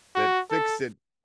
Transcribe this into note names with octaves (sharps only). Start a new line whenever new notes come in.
F#4
A4